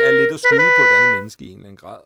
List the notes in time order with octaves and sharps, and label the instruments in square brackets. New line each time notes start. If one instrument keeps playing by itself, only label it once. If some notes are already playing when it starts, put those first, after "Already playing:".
Already playing: [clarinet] A#4
B4
A#4
B4